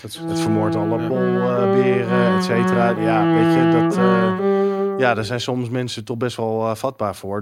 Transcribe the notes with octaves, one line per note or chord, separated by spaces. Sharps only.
E3
F#3
G3
F#3
F#3
E3
F#3
G3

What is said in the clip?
soort- Het vermoordt alle Ja. polberen, et cetera. Ja, weet je, dat... ja, daar zijn soms mensen toch best wel eh, vatbaar voor.